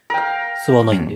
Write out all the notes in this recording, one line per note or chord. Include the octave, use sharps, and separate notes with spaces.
A#4 F5 G5